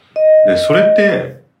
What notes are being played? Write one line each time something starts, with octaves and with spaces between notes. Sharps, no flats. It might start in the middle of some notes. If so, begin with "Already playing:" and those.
D#5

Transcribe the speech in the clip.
で、それって、